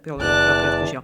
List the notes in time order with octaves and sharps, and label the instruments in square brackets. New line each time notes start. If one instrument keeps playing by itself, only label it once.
[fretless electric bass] F#1 [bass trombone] E2 [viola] D5 A5 [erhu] F#6